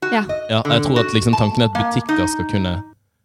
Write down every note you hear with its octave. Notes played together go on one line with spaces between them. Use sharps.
F#4
D#5
D3
F#4
A5
A#3
D#4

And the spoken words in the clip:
Ja. Ja, jeg tror at liksom tanken er at butikker skal kunne